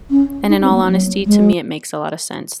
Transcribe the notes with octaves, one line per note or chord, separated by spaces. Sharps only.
C#4
D#4
C4
G#3
A#3
F#3
G#3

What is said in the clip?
And in all honesty, to me, it makes a lot of sense.